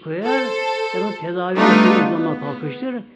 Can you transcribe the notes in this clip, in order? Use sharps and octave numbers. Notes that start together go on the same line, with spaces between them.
A4 C5
G3 A3 B3 D4 D#4 F4
B3